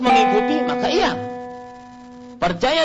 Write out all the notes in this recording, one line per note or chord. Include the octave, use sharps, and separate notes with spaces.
B3 G5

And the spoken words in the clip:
mengikuti, maka iya, Percaya